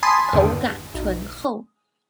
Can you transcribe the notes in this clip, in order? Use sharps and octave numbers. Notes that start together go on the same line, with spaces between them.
G#5 A5 B5 C6 D#6
E2 G2 D3
B1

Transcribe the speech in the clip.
口感醇厚，